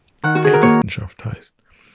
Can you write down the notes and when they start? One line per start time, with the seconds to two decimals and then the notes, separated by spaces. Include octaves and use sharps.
0.23 D#3 F#5
0.35 F#4
0.44 G#4
0.54 A#4
0.62 A#3 C#5